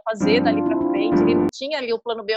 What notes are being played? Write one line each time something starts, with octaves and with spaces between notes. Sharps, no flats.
G2 F3 C4 D4 F4
D4 F4
C4 E4
D4 F4
D4 F4
G2 F3 A3 B3 D4
G3 B3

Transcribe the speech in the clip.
fazer dali para frente. Ele não tinha ali o plano B.